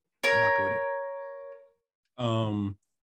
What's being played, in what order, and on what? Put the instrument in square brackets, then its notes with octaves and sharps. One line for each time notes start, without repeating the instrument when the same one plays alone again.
[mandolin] A#4 C#5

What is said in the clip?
I'm rocking with it. Um,